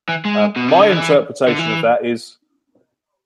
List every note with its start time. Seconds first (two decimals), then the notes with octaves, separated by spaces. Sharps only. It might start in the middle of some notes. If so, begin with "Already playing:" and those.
0.09 E3
0.25 G#3
0.56 B2
0.68 C3
0.80 D3
0.92 E3
1.47 D3
1.58 E3